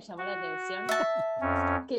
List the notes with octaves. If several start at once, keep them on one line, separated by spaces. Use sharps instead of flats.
F#4
E5 A5
F2 C#4